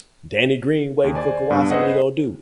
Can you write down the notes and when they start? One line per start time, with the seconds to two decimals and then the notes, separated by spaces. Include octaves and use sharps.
1.04 D#2
1.15 C5 D5 G#5
1.50 G2 B3 D4
1.70 G#4 B4 C5 D#5 F#5